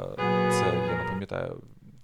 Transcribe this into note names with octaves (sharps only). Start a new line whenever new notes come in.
A#2 F#3 B3 G#4 B4
A#4